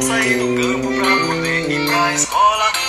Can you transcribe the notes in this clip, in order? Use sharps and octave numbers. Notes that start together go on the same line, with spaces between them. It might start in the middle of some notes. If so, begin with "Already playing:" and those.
Already playing: C3
B2
C3
E3
D3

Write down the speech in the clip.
sair do campo pra poder ir pra escola.